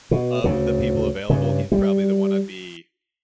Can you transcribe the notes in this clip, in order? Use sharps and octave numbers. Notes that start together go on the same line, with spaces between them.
B2
D2 C#3
G2 C#3
G3